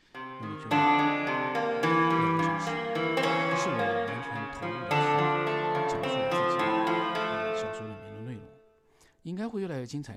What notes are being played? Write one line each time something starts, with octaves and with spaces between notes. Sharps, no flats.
C3
D#3
F2 D3 D4
G#3
C3
A#3
E3
G3
G2
A#3
E3
C4
C#3 C#4
F3
A#3
C#3
C#3
F3
D3 C4 D4
F3
A3
C#3
C4
F3
A2
F3
A3